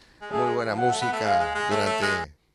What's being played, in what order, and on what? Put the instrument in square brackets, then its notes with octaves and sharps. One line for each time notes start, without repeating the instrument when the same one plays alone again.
[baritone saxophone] G#3
[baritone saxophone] A3 [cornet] G#4
[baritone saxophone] G#3
F3
[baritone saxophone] F#3 [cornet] F#5
[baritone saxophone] A3
B3
A3
[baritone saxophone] G#3 [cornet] F5
[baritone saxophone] G#3
G#3
[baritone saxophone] A3 [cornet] C#5
[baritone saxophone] A3
G#3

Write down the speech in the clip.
muy buena música durante